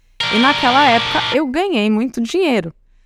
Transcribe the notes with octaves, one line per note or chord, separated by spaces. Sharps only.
D4 A#4